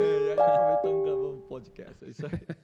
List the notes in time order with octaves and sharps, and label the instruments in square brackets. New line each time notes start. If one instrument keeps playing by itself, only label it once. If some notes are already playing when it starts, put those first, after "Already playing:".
Already playing: [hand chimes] G#4
D5 F5 G#5
G4